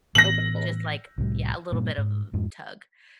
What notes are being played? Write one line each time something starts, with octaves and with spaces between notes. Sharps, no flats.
A2 E3 B3 A#6 F#7
C2 A2 G3
G2 A#2
G#2
F2 G#2 F3